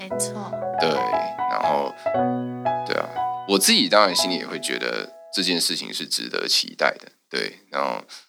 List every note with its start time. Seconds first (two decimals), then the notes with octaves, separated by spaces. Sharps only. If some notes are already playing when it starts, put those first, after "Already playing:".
0.10 B2 G#3 B3 B4 E5
0.53 E5
0.62 C#5 F#5
0.74 F#5
0.78 E5 G#5
0.96 F#5 B5
1.13 E5 G#5
1.39 F#5 B5
1.63 E5 G#5
2.06 E5
2.14 B2 B3 C#5 F#5
2.65 E5 G#5
3.16 F#5 B5
4.11 B5
4.18 B3 E5 G#5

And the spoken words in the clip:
没错，对，然后对啊，我自己当然心里也会觉得这件事情是值得期待的，对，然后